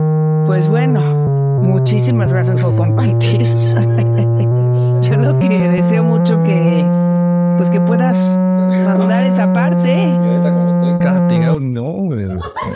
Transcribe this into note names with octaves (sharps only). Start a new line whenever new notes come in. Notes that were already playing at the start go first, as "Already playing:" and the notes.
Already playing: D#3
D3
C#3
B2
C3
B2
A#2
C3
B2
A2
A#2
B2
C#3
C3
F#3
F3
F3
E3
F3
E3
F3
F#3
F3
F3
F#3
F3
E3